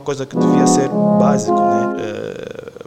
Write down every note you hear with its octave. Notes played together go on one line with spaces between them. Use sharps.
F3 G#3 B3 D4 F#4
C#3 F3 G#3
G#3 C4 F4